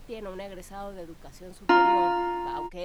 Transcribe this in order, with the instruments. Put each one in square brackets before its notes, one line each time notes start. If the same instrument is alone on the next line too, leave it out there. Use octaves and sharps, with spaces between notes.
[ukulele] F4 [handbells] A#5